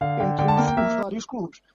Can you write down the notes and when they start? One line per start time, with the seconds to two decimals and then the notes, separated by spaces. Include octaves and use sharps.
0.01 D3 F5
0.20 D3 G5
0.39 D3 G5
0.48 A5
0.57 A#3 G5
0.68 G5
0.77 A#3 E5